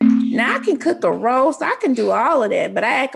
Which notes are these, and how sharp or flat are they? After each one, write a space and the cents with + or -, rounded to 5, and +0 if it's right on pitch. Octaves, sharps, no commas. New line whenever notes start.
A3 +40 C4 +0